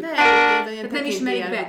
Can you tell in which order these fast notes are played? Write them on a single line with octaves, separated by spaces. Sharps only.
D4 F#4 A#4